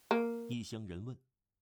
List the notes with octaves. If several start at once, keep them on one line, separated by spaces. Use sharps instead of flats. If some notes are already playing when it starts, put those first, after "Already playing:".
A#3